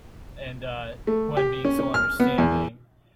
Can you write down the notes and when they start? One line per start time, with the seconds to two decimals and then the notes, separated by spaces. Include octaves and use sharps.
1.07 A3
1.37 G4
1.65 C#4
1.79 C#4
1.94 F6
2.20 B3
2.38 E2